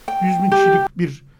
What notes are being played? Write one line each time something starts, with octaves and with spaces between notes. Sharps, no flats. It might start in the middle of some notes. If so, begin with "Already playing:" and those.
G5
G4